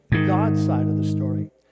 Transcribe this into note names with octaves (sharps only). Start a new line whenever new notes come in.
G#2 D#3